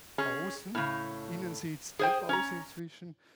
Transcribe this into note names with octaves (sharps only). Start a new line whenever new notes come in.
C#4 G#4
A2 C#3
G#4 C5 G5
C#4 A#5